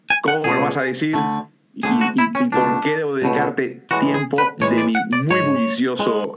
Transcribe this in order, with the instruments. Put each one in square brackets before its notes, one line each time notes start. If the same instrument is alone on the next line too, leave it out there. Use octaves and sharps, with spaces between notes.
[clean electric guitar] G#5
F#5
C#2 B2 A3 G#4
D2 D3 A3
D2 D3 A3 G#4
F#4
E4
C#4
C#2 B2 A3 D4
C#2 B2 A3
A2 E3 G#3 F#4
G#4
B4
A2 E3 G#3 C#5
D5
F#5
D5
G#2 G#3 C#5
G#3